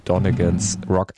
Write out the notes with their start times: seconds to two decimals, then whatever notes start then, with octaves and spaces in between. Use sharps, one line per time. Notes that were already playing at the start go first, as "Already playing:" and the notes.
0.16 B2
0.24 B3
0.33 F#3
0.41 G#2
0.50 F#3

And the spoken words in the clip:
Donegans Rock